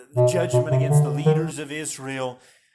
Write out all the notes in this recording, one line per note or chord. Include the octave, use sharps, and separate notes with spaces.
B2
B2
C3
D3
D#3